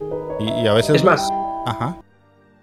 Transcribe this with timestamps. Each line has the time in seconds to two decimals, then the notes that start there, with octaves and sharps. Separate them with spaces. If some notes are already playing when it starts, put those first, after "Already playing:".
Already playing: D#3 G#4
0.11 D#4 B4
0.30 C#5
0.47 D#4 E5
0.82 G3 D#5
1.18 E4 G5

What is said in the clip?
Y, a veces... Es más, Ajá.